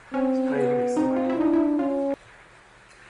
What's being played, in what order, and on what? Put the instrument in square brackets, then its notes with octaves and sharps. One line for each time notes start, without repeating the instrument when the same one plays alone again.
[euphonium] C4 [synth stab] C#4
[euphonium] B3
[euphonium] C4 [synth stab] D#4
[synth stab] F4
E4
[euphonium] D4 [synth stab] D#4
[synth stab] E4
[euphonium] C#4 [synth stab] F4